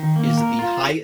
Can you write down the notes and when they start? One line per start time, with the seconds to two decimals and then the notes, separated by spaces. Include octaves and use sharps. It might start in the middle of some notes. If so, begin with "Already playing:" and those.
Already playing: D#3
0.16 A#3
0.38 A#4
0.59 F4